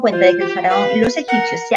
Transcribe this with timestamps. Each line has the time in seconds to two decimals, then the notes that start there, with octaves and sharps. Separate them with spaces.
0.12 F4 C5
0.41 G4
0.70 B4 F5
1.28 A#4 F#5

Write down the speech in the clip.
cuenta de que el faraón y los egipcios se